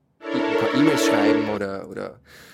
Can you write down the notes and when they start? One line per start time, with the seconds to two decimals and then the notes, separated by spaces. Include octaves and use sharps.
0.19 D4 E4 A4 A#4 C#5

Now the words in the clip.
ein paar E-Mails schreiben oder, oder